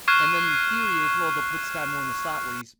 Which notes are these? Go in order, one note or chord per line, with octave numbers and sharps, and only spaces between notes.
C#6 F6 F#6 G#6 C7 E7